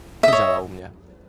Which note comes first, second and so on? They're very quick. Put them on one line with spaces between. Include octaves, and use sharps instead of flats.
E5 D#5 C#5